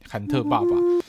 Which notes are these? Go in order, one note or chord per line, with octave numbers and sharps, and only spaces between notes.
D4
D4
F4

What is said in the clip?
坎特爸爸，